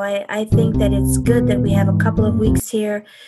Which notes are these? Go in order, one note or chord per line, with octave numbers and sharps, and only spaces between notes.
A2 C#3 E3 G3
C2 C3
D#1 B2 B3
G#2 E3
F#2 A2 A#3
B1 F2 C3